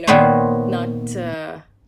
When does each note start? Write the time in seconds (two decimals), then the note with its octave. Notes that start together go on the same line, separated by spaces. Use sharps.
0.07 A#2 D#3 B3 D#4 C5 C#5